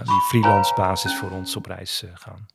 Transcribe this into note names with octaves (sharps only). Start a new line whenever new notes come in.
B5 C#6
B4 C#5 F5 G#5 A#5
C#4